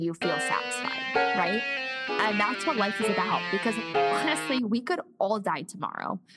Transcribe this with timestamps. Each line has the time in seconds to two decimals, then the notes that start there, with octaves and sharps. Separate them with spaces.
0.22 C4 A#4 D5 F#5
0.53 B3
0.85 C4
1.15 C#4 A#4 C#5 F#5 A5
1.47 C#4
1.77 C4
2.08 B3 D4 F4 G#4
2.32 G#3
2.55 G3
2.78 G3
3.01 F#3 A4 C#5 E5 A5
3.32 F3
3.63 E3
3.94 D#3 G#4 C5 F5 G#5